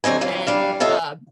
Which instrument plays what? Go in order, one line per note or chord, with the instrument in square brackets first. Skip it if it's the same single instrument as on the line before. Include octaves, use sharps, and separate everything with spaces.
[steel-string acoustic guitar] D3 F#3 C4 D#5 G#5
E3 F#3 F4
G3 D4 F5
F4 A4 C#5 D#5 E5